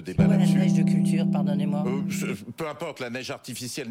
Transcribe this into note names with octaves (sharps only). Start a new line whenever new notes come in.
E3 G3